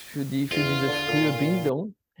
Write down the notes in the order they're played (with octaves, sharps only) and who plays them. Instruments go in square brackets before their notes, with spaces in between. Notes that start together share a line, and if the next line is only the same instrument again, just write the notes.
[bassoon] E2 [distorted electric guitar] F4
[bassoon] D3
A#2